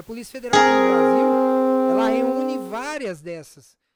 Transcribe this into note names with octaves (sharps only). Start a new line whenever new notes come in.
C4 G#4 A#4